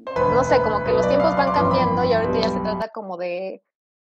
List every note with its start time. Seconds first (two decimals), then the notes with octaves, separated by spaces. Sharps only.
0.07 C5
0.16 E1 D2 D3 B4
0.50 B4
0.86 B1 B2 B3 B4
1.03 D5
1.20 F5
1.37 C6
1.47 D6
1.54 G1 F2 E3 B3 D4 C6
1.71 B5
2.24 B1 B2 G3 B3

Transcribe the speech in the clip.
no sé, como que los tiempos van cambiando y ahorita ya se trata como de,